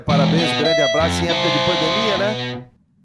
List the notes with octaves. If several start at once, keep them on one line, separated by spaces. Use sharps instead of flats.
E3 G#3
B3 D#5
E5
F2
E4 C5
B2